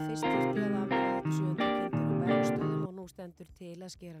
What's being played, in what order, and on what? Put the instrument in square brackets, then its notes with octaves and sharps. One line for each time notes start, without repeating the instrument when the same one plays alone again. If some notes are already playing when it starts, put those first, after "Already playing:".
Already playing: [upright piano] D#3
[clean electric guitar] C4 F4 A#4
[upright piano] C3
[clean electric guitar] G#3
C4 F4 A#4
D#3
A#3 D4 G4 D5
[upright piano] A#2 [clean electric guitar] D#3
[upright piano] C3
[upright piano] D3 [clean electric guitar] A#3 D4 G4 D5
[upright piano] C3
[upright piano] C3 [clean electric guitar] D#3